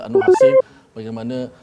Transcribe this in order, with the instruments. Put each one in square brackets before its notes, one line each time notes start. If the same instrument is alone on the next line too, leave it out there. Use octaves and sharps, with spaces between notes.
[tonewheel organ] G4
F#5
F#4
A5
C5